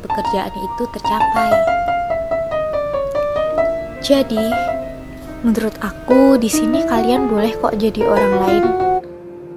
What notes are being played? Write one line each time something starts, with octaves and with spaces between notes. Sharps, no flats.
A5
A#5
A#5
A5
F5
E5
F5
F5
E5
E5
D#5
D5
C#5
D5
D#5
E5
E5
F5
E5
B4
D#4
E4
F#4
G#4
A4
A#4
B4
F#4
F4
F#4
F#4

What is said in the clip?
pekerjaan itu tercapai. Jadi, menurut aku di sini kalian boleh kok jadi orang lain